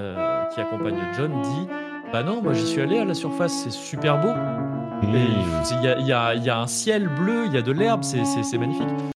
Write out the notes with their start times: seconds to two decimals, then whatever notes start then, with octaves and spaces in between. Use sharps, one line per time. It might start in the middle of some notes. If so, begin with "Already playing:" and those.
Already playing: G3
0.16 E4
0.54 E4
0.80 E3
0.92 F3 F4
1.30 C#4
1.68 D4
2.06 A#3
2.44 E3 A3
2.83 C#4
3.20 C#4
3.96 D3 E4
4.35 C#3
4.46 A#2
4.58 C#3
4.73 A#2 E4
4.91 A#2
6.26 A#2
7.02 D4
7.78 C#3
8.16 C#4
8.54 F3 C#4
8.80 D3